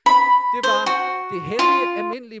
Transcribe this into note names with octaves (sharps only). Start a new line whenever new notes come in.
B5
C5
F#4
F4